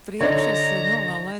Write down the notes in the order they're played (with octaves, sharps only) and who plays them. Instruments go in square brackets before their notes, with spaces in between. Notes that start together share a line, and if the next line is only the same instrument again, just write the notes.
[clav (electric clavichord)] D3 D#4 [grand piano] C#5 D5 [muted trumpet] A#5